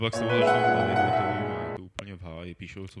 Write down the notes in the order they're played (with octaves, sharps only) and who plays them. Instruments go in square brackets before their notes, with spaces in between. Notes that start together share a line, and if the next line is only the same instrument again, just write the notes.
[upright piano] A#2 C#5
B4
G#3 E5
F#5
A#2 F#5
F#5
B1
F#5
B1 E5
G#3